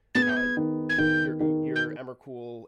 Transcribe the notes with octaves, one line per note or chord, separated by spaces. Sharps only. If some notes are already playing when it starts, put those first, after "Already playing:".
B3 A6
G#6
G6
G#6
D#3
G#6
D#3 G6
D#3
G6